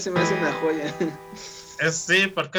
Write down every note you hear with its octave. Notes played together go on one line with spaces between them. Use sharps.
E3 G4 B4 D#5